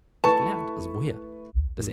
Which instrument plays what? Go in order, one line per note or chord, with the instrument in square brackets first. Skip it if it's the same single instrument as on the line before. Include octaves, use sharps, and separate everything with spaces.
[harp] A3 E4 [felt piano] B4 C#6 [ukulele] A5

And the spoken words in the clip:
nicht gelernt. Also woher? Das mhm.